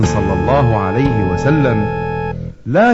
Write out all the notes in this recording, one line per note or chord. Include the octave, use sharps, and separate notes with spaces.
D2 A#2 F3 A4 G#5
E1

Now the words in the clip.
صلى الله عليه وسلم لا